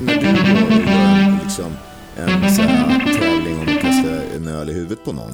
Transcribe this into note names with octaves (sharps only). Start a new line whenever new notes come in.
D4
G3
F#3
G3
A3
A3
G3
F#3
G3
A3
C4
B3
C4
D4
E4
D4
C4